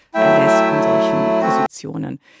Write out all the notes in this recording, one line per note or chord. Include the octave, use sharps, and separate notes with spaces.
F#3 A3 E4 E5 G5
E5 G5
A3 C4 F#4